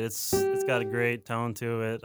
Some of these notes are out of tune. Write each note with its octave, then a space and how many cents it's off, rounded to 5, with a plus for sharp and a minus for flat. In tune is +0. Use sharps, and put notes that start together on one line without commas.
G4 -15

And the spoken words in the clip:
It's it's got a great tone to it.